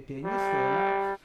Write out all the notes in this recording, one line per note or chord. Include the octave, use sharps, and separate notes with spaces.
G3